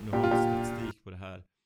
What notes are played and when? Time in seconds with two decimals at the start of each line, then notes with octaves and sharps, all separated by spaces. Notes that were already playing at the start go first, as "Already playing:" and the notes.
0.13 A#2 G4
0.23 F4
0.31 A#2 G4